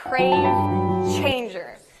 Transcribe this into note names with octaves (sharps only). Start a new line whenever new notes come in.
F#5
F#3 G5
G2 A5
G5 B5
G2
F#3
F#3
G2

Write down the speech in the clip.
Crave changer.